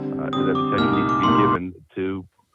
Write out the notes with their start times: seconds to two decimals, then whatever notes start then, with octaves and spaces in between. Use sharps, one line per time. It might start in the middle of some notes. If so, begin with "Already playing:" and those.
Already playing: D3 G3 C4
0.33 D3 G3 C4 D#6
0.55 D6
0.78 C2 A#2 A3 D#4 F6
0.93 D#6
1.09 D6
1.23 C2 A#2 A3 D#4 C6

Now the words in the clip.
uh, that attention needs to be given to